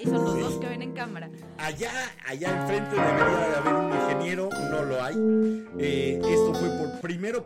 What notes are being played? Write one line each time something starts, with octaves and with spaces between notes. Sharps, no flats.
E3 G3 B3 C4 F4 A#4
C#3 C#4
G1 C#2 G3 D#5 F5
D#2 A3 C5 A#5 F6
D4 F#4 A#5 D#6
G3 C4 F4 G#4
C#2 F5 B5
A3
F2
A3
B3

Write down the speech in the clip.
y son los Sí. dos que ven en cámara. Allá, allá enfrente debería de haber un ingeniero, no lo hay. Eh, esto fue por primero